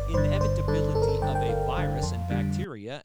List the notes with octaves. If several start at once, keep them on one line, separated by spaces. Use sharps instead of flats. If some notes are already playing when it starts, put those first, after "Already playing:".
Already playing: G1 D5
G2 D3 C5
G1 C5
G2 D3 A4
G1 A4
A#4
A4
G2 D3 G5
G5
G1 F5
G2 D3
F2
D3 G3